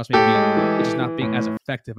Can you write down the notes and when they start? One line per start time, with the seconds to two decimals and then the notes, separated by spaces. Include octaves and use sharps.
0.13 A2 G4 A4
0.35 G#3
0.57 E3
0.79 E3
1.01 E3
1.22 A2